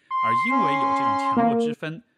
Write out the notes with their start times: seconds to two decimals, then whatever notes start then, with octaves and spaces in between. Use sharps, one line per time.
0.11 C6
0.51 C#4
1.37 A#3